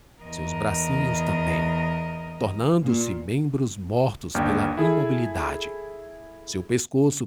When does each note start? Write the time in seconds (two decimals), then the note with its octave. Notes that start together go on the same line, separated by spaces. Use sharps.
0.24 E2 A#4 D#5
2.83 A#2
4.34 G1 D#2 D4 G5 F6
4.77 E4 G#4 A4 E5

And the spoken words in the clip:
Seus bracinhos também, tornando-se membros mortos pela imobilidade. Seu pescoço